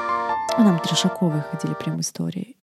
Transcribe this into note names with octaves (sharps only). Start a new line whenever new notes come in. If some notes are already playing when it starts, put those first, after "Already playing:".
Already playing: A#3 F4 A#4 D5 A#5 D6
C6
A5
A#3 F4 A#4 D5 E5
G4 A#4 D5